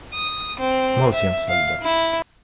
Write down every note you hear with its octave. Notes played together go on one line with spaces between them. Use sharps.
D#6
C4
E5
F5
E4